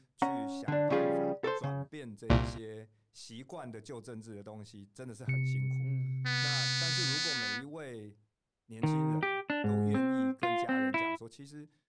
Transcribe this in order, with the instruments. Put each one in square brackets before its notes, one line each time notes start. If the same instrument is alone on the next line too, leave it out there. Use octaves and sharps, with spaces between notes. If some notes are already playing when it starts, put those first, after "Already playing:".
[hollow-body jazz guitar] C#4 F#5 A#5
D3 D4
C#3 F3 G3 C#4 F4 G#4
A4 A#4 C5
C#3
[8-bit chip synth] C2 A#2
[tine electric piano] C3 C#7
[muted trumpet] B3
[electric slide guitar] D#3
G4
D4
G#2
C4
F4
C4
E4